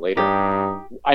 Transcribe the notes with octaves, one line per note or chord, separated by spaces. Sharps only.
G2 D#4 G4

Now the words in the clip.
later. I